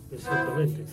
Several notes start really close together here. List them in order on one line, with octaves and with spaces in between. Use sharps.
B3 C5 E4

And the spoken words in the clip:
Exactamente.